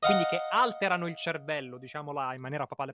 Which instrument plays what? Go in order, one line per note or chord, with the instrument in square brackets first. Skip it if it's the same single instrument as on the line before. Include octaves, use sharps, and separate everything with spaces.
[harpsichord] D#5 F5 F#5 A#5